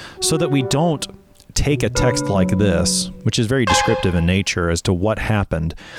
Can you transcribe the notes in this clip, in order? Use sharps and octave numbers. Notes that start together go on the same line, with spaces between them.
F#4
G3
B2
C#3 A3 D4 B4
F#3
C5 G#5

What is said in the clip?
so that we don't take a text like this, which is very descriptive in nature as to what happened,